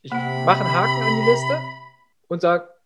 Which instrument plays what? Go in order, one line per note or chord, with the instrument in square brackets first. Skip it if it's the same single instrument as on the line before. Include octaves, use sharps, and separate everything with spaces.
[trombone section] C3 [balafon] A#3 F#5 [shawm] B5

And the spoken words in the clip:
ich mache einen Haken an die Liste und sage,